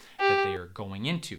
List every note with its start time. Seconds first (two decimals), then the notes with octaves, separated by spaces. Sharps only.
0.20 G4